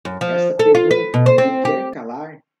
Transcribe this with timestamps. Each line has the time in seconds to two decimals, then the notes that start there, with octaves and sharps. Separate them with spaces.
0.05 F#2
0.21 F3
0.59 A4
0.75 F4
0.91 B4
1.14 B2
1.26 C5
1.38 C4
1.65 G4